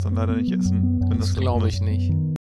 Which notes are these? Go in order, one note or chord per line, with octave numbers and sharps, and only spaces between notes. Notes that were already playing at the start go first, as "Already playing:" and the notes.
Already playing: F#2
B3
B3
F#3
F#2
B3
F#2
F#2
F#2
F#2
F#2
B3
D#3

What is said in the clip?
dann leider nicht essen. Wenn Das das, glaube ist. ich nicht.